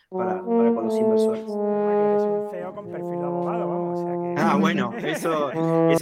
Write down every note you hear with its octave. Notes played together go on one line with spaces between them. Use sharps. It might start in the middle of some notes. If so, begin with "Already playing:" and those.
F#3
A#3
A3
G#3
F3
E3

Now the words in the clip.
para, para, con los inversores. Además que eres un CEO con perfil de abogado, vamos, o sea que... Ah, bueno, eso, eso es